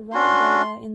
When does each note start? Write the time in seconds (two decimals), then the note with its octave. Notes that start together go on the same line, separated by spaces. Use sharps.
0.14 C#4 D4 F#4 C6